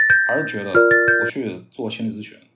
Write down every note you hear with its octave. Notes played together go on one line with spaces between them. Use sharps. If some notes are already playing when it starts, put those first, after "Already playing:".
Already playing: A6 A#6
G6
F4 A#4 D5 F6
A6
G6